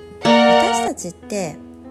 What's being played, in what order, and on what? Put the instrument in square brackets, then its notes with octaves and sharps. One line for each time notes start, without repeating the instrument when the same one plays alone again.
[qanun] A#3 [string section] A#4 F#5 [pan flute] D5